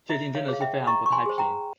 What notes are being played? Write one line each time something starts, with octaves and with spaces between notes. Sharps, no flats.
E4 E5
C#5 F5
G#4 C#5 F5
E5 G5
E4 A#5 C#6
C#6
G#5 C6
G#4 C5
G5 A#5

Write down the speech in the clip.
最近真的是非常不太平，